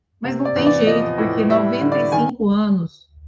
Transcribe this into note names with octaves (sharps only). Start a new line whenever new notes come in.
C3
D5
E2
D5
F3 D#5
A2
G3 E5
D3
D5
D#3 G#5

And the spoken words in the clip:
mas não tem jeito, porque 95 anos